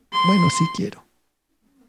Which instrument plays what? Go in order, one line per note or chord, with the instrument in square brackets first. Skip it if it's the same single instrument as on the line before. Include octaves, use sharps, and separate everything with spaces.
[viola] C6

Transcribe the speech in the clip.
Bueno, sí quiero.